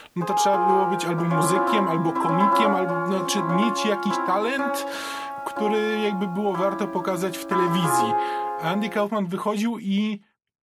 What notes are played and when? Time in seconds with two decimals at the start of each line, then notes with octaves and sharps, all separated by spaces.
0.21 G#4 C5
0.37 G4 A#4
0.53 F4 G#4
0.69 G4 A#4
1.18 E4 G4
1.30 C#4 F4
1.43 C4 E4
1.55 C#4 F4
1.67 C4 E4
2.15 C4 E4
2.28 C#4
2.40 C4 E4
2.52 C#4 F4
2.64 C#4 F4
2.88 C#4 F4
3.13 C4
3.25 C#4
3.37 C4 E4
3.49 C#4 F4
3.62 C#4 F4
4.10 C4 E4
4.59 C#4
5.56 C#4 F4
6.54 E4 G4
7.51 E4 G4
7.67 E4 G4
7.84 F4 G#4
8.00 G#4 C5